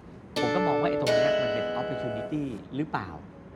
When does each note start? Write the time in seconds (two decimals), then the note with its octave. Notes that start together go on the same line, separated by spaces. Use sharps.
0.36 D4 A4
1.07 G#3 B3 E4